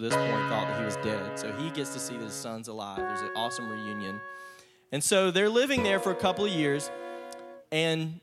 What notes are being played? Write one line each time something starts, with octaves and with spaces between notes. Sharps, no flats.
C#3 B4 D#5 B5
F#4 C#5
A#3 B3 D#4 F4 B4 C#5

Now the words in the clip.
this point, thought that he was dead. So he gets to see that his son's alive. There's an awesome reunion. And so they're living there for a couple of years, and